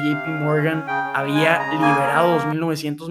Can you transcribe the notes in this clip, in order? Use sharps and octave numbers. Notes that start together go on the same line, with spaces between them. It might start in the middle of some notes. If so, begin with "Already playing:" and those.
Already playing: F5
C3
C#4
C3
C#4
C#4
C#3 G5
C#3
G#3
C#3 G#5
C#3
A#5
C#3
A#3 G#5
C#4 G#4
A#4
A#3
A#3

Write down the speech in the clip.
JP Morgan había liberado 2.900